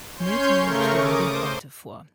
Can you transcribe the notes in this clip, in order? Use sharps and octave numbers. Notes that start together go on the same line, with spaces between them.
C#4 C#5 C6 G6
C#3 A3 A#4 C#6
D6 D#6
C5